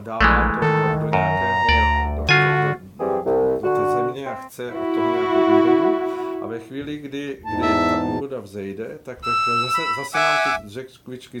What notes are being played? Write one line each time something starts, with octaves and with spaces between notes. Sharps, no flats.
A#1 E3 G#3 A3
D#3 A4
F#2 A#5
D2 D5
D3 F4 F#4 G#5
E3 G3 C4 G4 G#4
C2
D3 F#4
C4
E4 F#4
E2 G#2 A5
E5
E6
B5
E5 F#5 G#5 D6